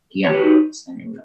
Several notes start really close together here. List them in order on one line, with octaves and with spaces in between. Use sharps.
C#5 G4 B4 F#4 D#4